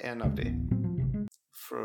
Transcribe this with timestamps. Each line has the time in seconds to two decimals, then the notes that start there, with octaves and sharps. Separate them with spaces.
0.23 D2 C#3 G#3
0.41 D1 A1 B3
0.71 A2 F#3 B3 C4
0.84 F3
0.98 G#1 F2 C3
1.14 G#3